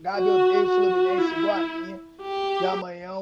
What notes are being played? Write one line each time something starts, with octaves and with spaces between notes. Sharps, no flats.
F#4
F#4
E4
G4